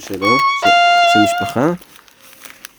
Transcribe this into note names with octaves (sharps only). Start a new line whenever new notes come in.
C#6
F5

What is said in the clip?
שלו, ש- שם משפחה,